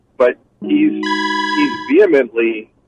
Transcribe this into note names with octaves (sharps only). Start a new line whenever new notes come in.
G#3 D#4 F#4
B5 G#6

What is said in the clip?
but he's he's vehemently